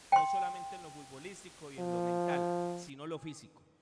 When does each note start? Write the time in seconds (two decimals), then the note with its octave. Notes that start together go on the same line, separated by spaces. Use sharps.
0.12 G5 C6
1.79 F3